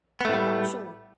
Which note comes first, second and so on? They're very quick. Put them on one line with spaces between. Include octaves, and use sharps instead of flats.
B3 A3 A2 G3